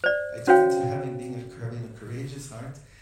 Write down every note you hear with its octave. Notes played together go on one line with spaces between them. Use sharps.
C5 D5
C#4 F#4 C5 C#5 F5 G5